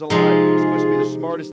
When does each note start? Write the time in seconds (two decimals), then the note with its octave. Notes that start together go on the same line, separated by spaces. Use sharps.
0.10 C3 F3 G#3 D#4 F4 G#4